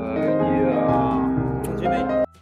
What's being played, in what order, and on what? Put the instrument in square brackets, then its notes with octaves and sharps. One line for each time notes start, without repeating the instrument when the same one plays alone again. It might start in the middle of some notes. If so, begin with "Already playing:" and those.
Already playing: [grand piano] F2 G#3
D#3 D#5
C5
F2 G#4
A#3
D#5
C2 G#5
C3
C2
G#3
C4 F5
C5
D#5